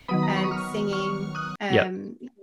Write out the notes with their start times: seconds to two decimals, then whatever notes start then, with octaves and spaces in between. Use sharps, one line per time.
0.08 D#3 F#3 B3 B5 D#6
0.23 A#5
0.30 B5
0.36 C#6
0.43 D#6
0.51 C#6 F6
0.93 C#6 F6
1.35 D#6 F#6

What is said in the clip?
um, singing, um yep.